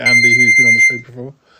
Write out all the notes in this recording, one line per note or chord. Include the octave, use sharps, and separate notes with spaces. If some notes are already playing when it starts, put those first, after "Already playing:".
C7